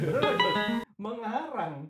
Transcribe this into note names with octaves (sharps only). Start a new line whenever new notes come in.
G#4
B5
G#3
A#3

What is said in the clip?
Bener nggak, Jos? Mengarang.